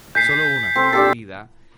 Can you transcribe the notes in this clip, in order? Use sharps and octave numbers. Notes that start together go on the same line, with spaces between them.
G#5 G6 B6 C7
C4 A4 C5
D4 G4 A4 A6